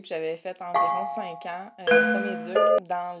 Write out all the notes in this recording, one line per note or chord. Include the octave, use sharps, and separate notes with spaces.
F5 G#5 C#6
A3 B4
A4 C5 D#5